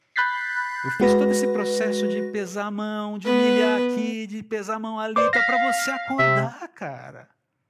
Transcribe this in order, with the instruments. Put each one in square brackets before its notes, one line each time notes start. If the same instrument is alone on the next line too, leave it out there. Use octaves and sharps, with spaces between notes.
[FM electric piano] B5 F#6 G6 A6 B6 C7
G#3 F#4 B4 A#6
[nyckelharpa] B3 B4
[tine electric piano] B4 D5 D6 [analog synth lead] C5
[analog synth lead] F5 [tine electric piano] A#6 B6
[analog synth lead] C3 [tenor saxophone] E5